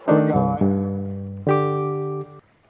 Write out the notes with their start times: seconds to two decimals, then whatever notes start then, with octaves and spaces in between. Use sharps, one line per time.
0.08 D#3 A3 D4 D#4
0.34 C2 G2
0.61 G2
1.47 D3 G4 D6